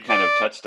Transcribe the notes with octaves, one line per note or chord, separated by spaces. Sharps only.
D5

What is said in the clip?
kind of touched